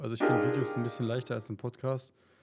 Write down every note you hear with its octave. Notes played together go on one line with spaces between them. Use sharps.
D4 D#4 F4 G4 G#4 A#4